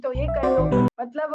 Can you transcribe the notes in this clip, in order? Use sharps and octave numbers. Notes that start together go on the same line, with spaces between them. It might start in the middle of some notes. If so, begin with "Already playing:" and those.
B1
E5
C4 F#4 C5 D5
A1 D#3
B2 G3 B3 B4